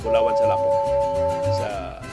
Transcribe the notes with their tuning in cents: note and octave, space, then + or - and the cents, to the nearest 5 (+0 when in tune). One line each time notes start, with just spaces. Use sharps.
C#5 +25 A5 +0